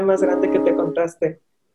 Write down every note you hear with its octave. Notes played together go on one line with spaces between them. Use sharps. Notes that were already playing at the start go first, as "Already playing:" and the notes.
C#4 D#4 G#4